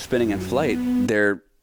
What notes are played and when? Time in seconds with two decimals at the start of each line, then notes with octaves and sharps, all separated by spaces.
0.13 F#2
0.47 B3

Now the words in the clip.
spinning in flight, they're